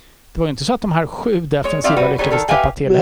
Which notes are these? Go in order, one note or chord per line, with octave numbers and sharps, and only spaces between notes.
G#3 C#5
G3 C4 D5 E5 F5
G3 F#4 B4
F#3 G3 G#4 C#5
D#3 A4 A#4
G4 B4 E5 F5 G5 G#5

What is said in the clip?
det var ju inte så att de här sju defensiva lyckades täppa till Nej.